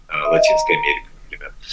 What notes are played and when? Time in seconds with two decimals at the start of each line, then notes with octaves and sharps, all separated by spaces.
0.13 D#6
0.25 E5
0.36 D#5
0.48 A#5